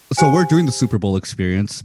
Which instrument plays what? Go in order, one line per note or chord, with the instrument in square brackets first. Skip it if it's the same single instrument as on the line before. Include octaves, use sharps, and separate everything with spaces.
[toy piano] G4 C5 F#5 G#5